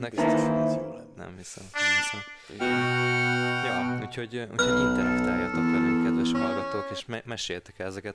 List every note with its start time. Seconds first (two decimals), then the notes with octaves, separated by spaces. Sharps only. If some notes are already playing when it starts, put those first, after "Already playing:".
0.18 D#3 E3 A#3 D#4 E4 C5 A#5
1.76 D4
2.60 B2 F#4 F#5 G5 F6
4.59 B1 B4 F6
5.01 A4
5.53 E2
6.35 C#4